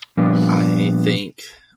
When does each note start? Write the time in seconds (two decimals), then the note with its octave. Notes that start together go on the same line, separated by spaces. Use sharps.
0.17 A#2 F3 G3 B3 D4